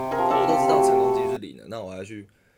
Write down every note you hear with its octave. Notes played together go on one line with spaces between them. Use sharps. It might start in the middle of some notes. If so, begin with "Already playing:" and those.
Already playing: C3
G#4 A#4
F3
G4 A4
C3
F4 G4
A3 E4 F#4